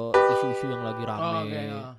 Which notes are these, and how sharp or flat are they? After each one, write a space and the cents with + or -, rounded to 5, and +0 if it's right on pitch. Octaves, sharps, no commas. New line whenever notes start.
G4 +0 B4 +0 D#5 -45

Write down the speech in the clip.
isu-isu yang lagi rame. Oh, oke, ya.